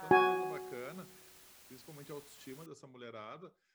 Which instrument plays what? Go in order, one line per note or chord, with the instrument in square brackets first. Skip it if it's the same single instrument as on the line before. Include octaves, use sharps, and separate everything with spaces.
[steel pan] F#4 G#5